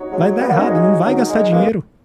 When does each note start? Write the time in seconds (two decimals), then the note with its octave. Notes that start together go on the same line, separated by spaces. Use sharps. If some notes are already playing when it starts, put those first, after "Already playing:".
Already playing: D#4 F#4 C#5
0.12 F#3 G#3
0.41 B3
0.50 A#3
0.58 G#3 D#4 F#4 C#5
1.05 D#3 F#3
1.29 G#3
1.52 G#3 A#3 B3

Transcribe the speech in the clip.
Vai dar errado, não vai gastar dinheiro